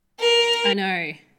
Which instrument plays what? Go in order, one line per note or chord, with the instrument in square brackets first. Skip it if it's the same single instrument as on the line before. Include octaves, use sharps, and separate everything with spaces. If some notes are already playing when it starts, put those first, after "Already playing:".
[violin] A#4